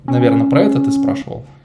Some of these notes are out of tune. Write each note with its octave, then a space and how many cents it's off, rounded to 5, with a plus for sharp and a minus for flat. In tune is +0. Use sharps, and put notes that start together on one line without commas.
C#4 -5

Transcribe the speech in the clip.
Наверное, про это ты спрашивал.